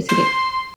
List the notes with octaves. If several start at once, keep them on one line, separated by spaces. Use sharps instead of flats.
C6